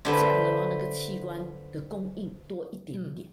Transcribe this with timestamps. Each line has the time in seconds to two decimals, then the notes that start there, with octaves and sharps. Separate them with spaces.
0.05 D3 G4 B4 C5 E5 G#5